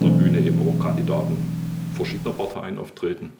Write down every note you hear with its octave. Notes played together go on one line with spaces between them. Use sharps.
B2 E3 F#3 A3 C4 D4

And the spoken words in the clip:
der Bühne eben auch Kandidaten verschiedener Parteien auftreten.